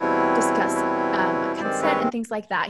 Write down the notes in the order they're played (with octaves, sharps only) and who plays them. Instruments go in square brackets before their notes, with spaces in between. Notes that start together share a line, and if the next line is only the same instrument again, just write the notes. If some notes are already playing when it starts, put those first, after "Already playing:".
Already playing: [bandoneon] E2 B2 G3 C4 E4 B4 C#5
B4 C#5
G2 D#3 G#3 C4 C5 D5
B4 C#5